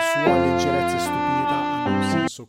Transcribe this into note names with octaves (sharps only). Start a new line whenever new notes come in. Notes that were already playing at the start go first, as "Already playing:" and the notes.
Already playing: E4
F2 F3 F4
D4
D4
G2 G3 C4
E3